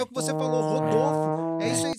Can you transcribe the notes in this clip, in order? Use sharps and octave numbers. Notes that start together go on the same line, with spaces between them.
D#3
E3